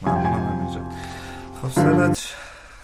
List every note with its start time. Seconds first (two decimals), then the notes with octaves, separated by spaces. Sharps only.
0.06 F2 C3 F3 G#5
0.16 G5
0.25 G#5
1.76 G2 D3 F3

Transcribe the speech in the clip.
ممنونم همینجا خب سرج